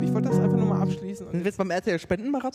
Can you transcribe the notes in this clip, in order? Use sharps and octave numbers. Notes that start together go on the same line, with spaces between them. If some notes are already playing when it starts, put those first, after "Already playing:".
Already playing: C#3 F#3 B3
G2 D3 F#3 A#4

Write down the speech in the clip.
Ich wollte das einfach nur mal abschließen. Und jetzt beim RTL Spendenmarathon?